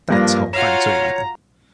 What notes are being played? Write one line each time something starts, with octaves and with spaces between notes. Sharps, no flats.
G2 F3 A#3 D4 A#6
F4 F#4 C#5 F5 A#5 E7